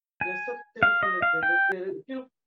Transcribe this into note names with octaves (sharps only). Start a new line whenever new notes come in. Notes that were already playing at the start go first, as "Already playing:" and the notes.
G#5
F5
D#5
F5
G5